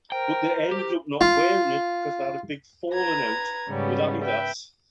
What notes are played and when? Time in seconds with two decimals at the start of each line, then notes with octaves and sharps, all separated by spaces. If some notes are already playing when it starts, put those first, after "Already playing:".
0.12 A#4 C5 G5
0.71 G4
1.21 F4
2.92 B4 A#5 G#6
3.69 G#2 C#3 G3 B3 C#4
4.22 B4 E5 G5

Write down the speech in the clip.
But they ended up not wearing it because they had a big falling out with Adidas